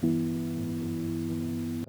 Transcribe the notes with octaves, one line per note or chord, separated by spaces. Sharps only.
G2 E3 B3 E4